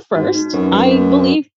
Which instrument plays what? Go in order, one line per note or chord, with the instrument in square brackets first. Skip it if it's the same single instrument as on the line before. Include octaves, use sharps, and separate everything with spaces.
[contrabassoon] G#2 [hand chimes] F#4
[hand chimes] D#4
[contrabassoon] F#2 [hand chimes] B4
[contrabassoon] F#2 [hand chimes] B4
[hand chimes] F#4
F#4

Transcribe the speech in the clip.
first, I believe